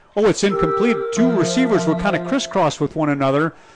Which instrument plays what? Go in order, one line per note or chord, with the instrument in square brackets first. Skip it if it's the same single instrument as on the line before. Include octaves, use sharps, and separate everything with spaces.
[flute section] G4 E6 [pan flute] A#4
[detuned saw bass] F3 [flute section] E5